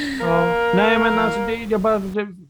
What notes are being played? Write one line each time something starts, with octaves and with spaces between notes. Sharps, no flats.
A#3 A#4 F5